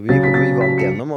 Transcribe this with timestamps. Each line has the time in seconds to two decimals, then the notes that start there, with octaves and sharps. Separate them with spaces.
0.09 C#3 F#3 A6
0.23 B6
0.34 A6
0.61 B6
0.78 C#7